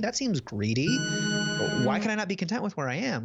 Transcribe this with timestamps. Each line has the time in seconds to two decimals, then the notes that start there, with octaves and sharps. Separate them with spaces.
0.87 D3 D#3 F3 G#3 F#6